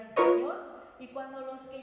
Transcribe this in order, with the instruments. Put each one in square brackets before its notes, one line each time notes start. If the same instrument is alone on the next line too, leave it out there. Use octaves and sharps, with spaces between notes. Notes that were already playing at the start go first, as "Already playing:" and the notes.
[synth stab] F4 A#4 B4 C#5 D#5